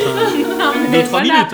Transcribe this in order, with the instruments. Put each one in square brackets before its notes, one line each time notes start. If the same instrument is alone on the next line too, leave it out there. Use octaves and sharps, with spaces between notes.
[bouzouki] A#4
[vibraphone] A#3 D4 F4
[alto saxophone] B3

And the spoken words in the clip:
Enfin, Non, mais 2-3 voilà, minutes.